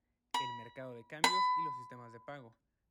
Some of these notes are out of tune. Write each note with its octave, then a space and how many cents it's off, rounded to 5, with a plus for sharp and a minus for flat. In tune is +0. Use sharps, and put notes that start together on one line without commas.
B5 -30
B5 +25